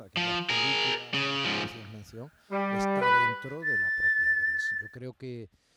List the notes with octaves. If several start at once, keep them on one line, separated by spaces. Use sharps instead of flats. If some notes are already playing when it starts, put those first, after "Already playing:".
F3
G#4 A#4
C#3
G#2 F3
G3
B4
A6